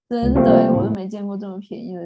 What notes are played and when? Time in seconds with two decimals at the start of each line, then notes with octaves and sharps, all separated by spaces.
0.22 C#2
0.35 C3 F3 G3 A3 A#3 C4
0.76 A2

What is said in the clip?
真的，我都没见过这么便宜的。